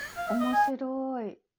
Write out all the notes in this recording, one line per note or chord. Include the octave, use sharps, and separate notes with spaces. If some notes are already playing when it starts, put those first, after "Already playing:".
F5
E5
D#5
G#5